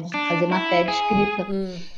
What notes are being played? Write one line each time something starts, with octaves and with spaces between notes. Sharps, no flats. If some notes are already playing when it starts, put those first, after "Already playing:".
D4
E4
G#4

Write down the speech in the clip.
De fazer matéria escrita. Uhum.